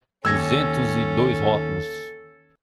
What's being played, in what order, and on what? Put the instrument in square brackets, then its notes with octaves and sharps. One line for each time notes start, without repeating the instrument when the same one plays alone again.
[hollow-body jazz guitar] D#2 [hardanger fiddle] C#4 [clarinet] A4 [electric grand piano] E6 G#6 A#6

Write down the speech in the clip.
202 rótulos